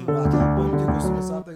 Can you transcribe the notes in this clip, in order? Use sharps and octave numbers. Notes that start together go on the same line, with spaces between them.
D3 A4
D2
D4
D2
G3
D3
D2
F#3